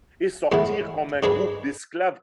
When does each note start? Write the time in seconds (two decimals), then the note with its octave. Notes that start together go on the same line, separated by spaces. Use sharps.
0.52 A2 E3 G#3 B3 E4
1.23 G#2 G#3 D4 G#4 B4